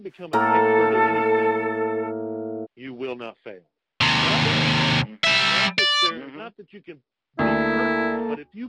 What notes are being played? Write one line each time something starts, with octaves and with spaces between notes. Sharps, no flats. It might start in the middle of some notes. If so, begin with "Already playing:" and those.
A2 A#3 A4 A#4
D#2 C3
G3 E5
D5
D2 A#3 E4 A4